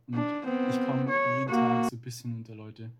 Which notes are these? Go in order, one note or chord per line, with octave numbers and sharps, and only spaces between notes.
D4
B3 C4
C#5
A#3 F#4